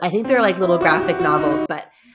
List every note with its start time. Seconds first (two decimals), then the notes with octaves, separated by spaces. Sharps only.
0.24 C4
0.63 E4
0.81 F#4
1.00 G4
1.20 F#4
1.38 D#4